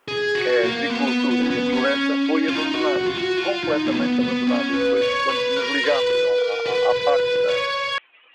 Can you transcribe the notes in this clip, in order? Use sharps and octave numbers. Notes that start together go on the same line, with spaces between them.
G#4
F#4
A#3
B3
B3
C#4
B3
C#4
F4
D#4
F#4
F#4
F4
F#4
F4
D#4
A#3
B3
B3
C#4
B4
C#5
B4
A#4
B4
B4
A#4
B4
B4
B4
B4
C#5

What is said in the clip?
que é a agricultura e a floresta, foi abandonado, completamente abandonado. E depois, quando nos ligamos à, à, à parte da,